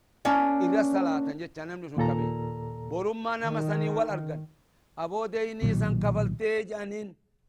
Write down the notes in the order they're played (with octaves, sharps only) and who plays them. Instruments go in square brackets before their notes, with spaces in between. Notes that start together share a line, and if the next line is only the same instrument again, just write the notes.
[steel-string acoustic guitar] A#3 C#4 D4
[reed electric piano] D#2 A#2 A4 A#5
[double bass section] D#3
[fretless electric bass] B1 A#2 D#3 F#3